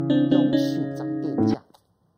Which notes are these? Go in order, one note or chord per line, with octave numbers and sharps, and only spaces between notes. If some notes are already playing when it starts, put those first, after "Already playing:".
Already playing: C#3 E3
C4 D4
C4 D4
C#4 D#4
A2